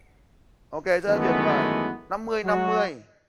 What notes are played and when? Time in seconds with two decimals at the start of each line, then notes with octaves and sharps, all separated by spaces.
1.07 F#2 D#3 E3 G#3 A3 B3
2.44 F#3 F#4